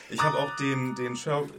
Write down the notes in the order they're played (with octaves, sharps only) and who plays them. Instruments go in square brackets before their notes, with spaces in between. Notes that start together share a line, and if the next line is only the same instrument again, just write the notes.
[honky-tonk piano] A#5 D6 D#6 F#6 A6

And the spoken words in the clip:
Ich habe auch den, den, Sher